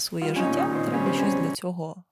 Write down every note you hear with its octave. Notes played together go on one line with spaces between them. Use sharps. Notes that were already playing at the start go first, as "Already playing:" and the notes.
G3 F4
C#4
D#4
A#2
D#4
A#2
C4
G3 C#4
C4
G3 C#4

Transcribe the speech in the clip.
своє життя, треба щось для цього